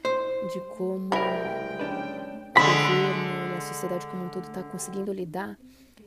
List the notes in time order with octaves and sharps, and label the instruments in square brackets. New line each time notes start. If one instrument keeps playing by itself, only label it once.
[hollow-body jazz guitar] C5
[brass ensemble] F#1 G#3 G5 [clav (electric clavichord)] C2 A#4 [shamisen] E3 E4
[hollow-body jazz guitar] C#4 D4 B4
[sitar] D3 G#3 [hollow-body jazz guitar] B5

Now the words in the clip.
de como o governo e a sociedade como um todo está conseguindo lidar